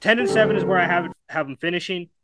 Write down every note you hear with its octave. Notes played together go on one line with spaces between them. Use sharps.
G4
D3 F#3 A3 C4 A4
A#4